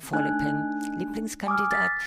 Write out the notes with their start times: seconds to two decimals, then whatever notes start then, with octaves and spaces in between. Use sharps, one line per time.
0.13 A3 D4 D#4 G#5 F#6
1.47 G#5 D6 D#6 F6
1.71 A6 B6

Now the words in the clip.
vor Le Pen. Lieblingskandidat